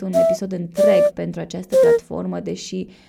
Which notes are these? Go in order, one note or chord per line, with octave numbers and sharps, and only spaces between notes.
E5
D5
C5
A#4